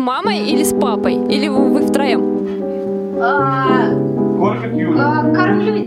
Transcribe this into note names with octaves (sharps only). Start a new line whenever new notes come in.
G#3
B3 G4
G#3
B3 G4
G#3
B3 D#4 G4
G#3
B3 D#4 G4
G3
C#4 G4
G3
C#4 G4
C#3
G#3 B3 E4 G4
C#3
G#3 B3 E4 G4
B2
A#3 D#4
B2
A#3 D#4
G#3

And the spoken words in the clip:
мамой или с папой? Или вы, вы втроем? А, Кормит Юля. А, Кормлю,